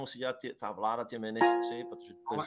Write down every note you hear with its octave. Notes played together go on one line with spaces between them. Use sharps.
F4 G#5 A#5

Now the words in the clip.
musí dělat tě, ta vláda, ty ministři, protože to ale,